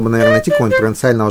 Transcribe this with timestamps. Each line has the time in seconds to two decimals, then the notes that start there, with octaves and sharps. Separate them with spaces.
0.20 D5
0.31 D#5
0.50 D5
0.71 C5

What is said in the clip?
бы, наверное, найти какого-нибудь провинциального